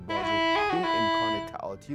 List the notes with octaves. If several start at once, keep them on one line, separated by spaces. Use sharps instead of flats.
E4
F#4
E4
G#4
F#4
E4